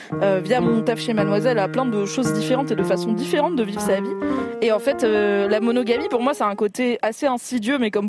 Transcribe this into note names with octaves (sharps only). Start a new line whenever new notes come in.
D#3
F3
D#3
D#3
D#3
F3
G#3
G3
D4
C4
A#3
F4
D#4
F4
G4
A#4
G#4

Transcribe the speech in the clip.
euh, via mon taf chez Mademoiselle à plein de choses différentes et de façons différentes de vivre sa vie. Et en fait, euh, la monogamie, pour moi, c'est un côté assez insidieux, mais comme